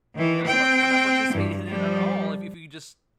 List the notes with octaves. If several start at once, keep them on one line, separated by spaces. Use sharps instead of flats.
D#3 E3
C4 G5
G2 E3
F3 G3